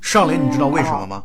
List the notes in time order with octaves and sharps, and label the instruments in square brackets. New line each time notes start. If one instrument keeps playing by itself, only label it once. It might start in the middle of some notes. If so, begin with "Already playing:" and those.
[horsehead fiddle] C4 D4